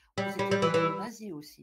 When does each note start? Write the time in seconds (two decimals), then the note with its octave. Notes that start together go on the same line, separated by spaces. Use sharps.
0.18 G3
0.39 G3
0.51 G3
0.62 E3
0.74 E3